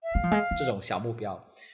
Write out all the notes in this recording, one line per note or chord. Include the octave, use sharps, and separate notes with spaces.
E5
G#3 F5
F3
G#3
E3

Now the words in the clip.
这种小目标，